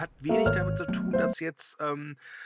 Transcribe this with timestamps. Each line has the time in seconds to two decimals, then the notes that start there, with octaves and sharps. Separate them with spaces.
0.29 A3 A#3
0.46 G#1 C#5 F6
0.88 F#3 A3 B3
1.13 C5 E5